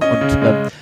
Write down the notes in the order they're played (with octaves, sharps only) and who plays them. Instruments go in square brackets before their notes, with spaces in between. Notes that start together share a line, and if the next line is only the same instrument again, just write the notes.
[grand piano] C#4 D#5
C#3
G#3